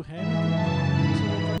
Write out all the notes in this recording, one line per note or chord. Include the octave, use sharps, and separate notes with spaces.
G#2 E3 E5
F#2 C#3 E3 A5
G#2 E3 B5